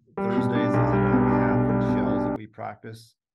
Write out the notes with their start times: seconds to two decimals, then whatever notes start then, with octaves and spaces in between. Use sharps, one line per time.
0.17 G3
0.37 B2
0.55 D4
0.74 B1
0.93 G3
1.13 B2
1.31 D4
1.50 B1
1.69 G3
1.88 B2
2.07 D4